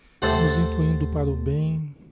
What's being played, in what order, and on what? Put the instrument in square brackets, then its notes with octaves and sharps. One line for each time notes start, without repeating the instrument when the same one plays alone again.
[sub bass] D#2 [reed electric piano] A3 G4 [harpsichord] A4 C5 F#5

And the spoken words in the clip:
nos intuindo para o bem,